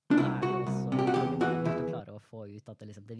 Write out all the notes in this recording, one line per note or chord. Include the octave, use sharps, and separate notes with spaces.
D4
C2 E4
C2 F#4
C2
C3
G4
F#4
E2 G4
E3 F#4
E2 E4